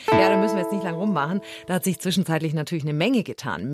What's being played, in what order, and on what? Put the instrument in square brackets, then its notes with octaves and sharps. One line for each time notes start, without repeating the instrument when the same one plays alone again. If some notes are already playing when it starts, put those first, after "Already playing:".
[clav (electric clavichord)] E4 A4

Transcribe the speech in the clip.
Ja, da müssen wir jetzt nicht lang rummachen. Da hat sich zwischenzeitlich natürlich eine Menge getan.